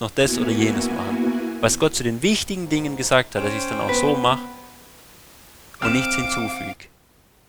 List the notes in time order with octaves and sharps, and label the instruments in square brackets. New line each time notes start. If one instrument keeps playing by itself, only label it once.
[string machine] A#3 B3 E4 F#4 G#5
[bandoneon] G#2
[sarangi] C#4 [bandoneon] C5 G5
[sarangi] B3 [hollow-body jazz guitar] B4
[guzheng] C4 C5 E5 [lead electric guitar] F5 [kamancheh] D6 [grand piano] F6 E7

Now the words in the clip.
noch das oder jenes machen. Was Gott zu den wichtigen Dingen gesagt hat, dass ich es dann auch so mache und nichts hinzufüge.